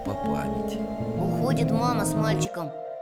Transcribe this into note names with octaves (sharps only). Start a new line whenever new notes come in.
C#4
A3
G#3
A3
A#2
E3
D#3
C4
D#4
D#3
F#4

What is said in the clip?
по памяти. Уходит мама с мальчиком